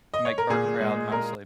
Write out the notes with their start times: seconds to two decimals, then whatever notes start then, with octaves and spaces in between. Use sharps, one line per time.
0.14 D#5
0.25 C#5
0.38 A#4
0.50 A#2 G#4
0.65 A#2
0.81 G#3
0.97 G#3
1.12 A#2 A#4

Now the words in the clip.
to make Burke proud mostly.